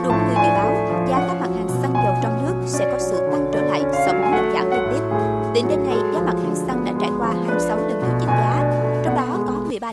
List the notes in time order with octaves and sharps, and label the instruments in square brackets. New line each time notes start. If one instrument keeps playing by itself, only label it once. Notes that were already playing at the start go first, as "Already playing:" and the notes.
Already playing: [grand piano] F3 A3 C#6
A2 A5
D4 G#5
A3
F3
C#4 F#5
F#3
B2
B2 G#5
C#4
F#3
C#4 D5
F#3
C#5
D3
D3 D5
C#4
F5
F#3
G#5
A3 F#5
F#3
F#5
A2
A2 G#4
A3
F#3
G#3 A4
F3
D3
B3
G#3
F3
D4 B4
A3
B2
B2 G#5
D4
A3
B3 F#5
G#3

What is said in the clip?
đúng như dự báo, giá các mặt hàng xăng dầu trong nước sẽ có sự tăng trở lại sau 4 lần giảm liên tiếp. Tính đến nay, giá mặt hàng xăng đã trải qua 26 lần điều chỉnh giá, trong đó có 13